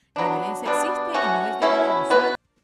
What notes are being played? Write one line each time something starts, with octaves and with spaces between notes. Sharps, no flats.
F#3 B3 D4
B2 G3 B3 D4
A3 C#4 F#4
B2 A3 C#4 E4
B3 F#4 B4